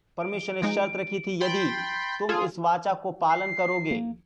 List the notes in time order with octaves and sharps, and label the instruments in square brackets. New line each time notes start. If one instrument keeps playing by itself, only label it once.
[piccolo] D7
[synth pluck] F3 G#3 D#4
[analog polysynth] G5 B5 C6 [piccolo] A6
[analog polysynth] F4 G#4 [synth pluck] A4
[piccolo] C7
[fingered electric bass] A#3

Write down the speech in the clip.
परमेश्वर ने शर्त रखी थी, यदि तुम इस वाचा को पालन करोगे,